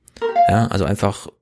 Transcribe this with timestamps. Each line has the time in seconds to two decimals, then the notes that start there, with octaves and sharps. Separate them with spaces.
0.21 A#4
0.29 G4
0.36 F5